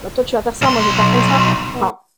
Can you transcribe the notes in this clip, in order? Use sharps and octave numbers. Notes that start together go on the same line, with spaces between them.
B1 C6